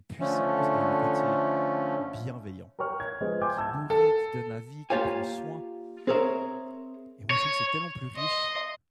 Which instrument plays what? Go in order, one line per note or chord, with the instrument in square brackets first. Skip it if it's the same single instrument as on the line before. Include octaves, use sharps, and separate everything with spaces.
[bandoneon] D3 F3 A3 C#4
[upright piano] A#4 C#5 G5 C#6 F6
G#6
F3 G#3 B4 C5 D#5
G5 G#5 C6 D6 G6 G#6
A5 E6 G6 G#6
[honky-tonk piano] A4
[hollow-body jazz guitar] A#3 F4 G4 C#5 F5 G#5
C4 G#4 A#4 C#5 E5
[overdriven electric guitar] C#5
[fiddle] D#5 C6